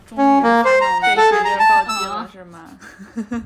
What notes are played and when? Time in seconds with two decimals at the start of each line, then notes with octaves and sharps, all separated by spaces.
0.18 C#4
0.43 A#3
0.65 C5
0.81 A#5
1.03 F#5
1.17 A4
1.31 G#4
1.45 A#5
1.59 A5
1.89 E6